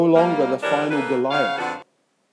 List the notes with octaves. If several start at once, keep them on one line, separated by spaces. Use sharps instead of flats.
G3 A#3
E3 G3 C4 D4 A#4 C#5
C#3 A#3 A4 B4
C#3 B3 C#5 F5
F2 D3 F3 B3 F#4 A4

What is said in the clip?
longer the final Goliath.